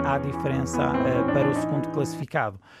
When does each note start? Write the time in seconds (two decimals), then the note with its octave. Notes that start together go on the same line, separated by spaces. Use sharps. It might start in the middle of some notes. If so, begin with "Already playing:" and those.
Already playing: E2 C#4
0.12 E2
0.33 E3
0.53 E2
0.73 E3 B3
0.94 A2 C4
1.14 E3 C#4
1.28 D4
1.35 E3
1.41 D4
1.55 E3 D#4
1.75 E3
1.96 E3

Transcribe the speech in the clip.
à diferença uh, para o segundo classificado.